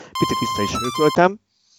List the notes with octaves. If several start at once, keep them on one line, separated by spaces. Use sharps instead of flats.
C6
E6
D6
C6